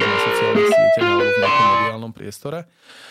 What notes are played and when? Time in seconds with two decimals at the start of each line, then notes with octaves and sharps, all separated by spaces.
0.01 A#4 C5
0.55 A3 G#4
0.72 E5
1.01 F4
1.20 B4
1.42 D5 C6